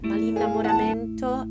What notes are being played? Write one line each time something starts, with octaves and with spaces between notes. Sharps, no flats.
E2
G#4 F5
E2 F#5 A5
D1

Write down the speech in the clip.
ma l'innamoramento